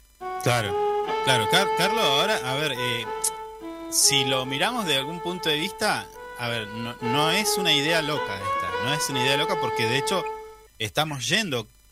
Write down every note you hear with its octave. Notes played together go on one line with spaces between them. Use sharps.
F#4
G#4
A4
B4
A4
E4
G#4
A4
B4
A4
G#4
A4
B4
C#5
B4
A4